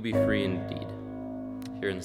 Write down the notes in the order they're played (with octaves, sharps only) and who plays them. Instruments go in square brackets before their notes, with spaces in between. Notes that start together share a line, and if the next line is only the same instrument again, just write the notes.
[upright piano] G#1 C#5